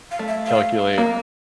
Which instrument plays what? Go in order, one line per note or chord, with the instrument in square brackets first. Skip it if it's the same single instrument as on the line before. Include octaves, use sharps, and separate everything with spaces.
[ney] F5
[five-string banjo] A3
[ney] E5
F5
[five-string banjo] A#3 [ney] F5